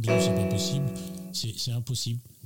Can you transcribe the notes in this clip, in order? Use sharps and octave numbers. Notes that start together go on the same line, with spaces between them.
F#2 E3